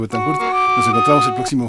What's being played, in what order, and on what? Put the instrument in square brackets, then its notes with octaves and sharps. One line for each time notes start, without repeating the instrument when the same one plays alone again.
[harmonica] F#4 [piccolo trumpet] C#6
[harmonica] A#3 F#4
[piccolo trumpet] D6
[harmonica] F#4
[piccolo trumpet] D#6